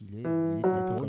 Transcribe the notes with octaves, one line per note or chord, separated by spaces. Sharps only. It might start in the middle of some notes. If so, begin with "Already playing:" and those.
E3
F#3